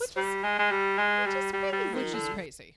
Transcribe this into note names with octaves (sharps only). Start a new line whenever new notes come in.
G3
G#3
G#3
G3
G#3
G3
G3
G3
D#3
D3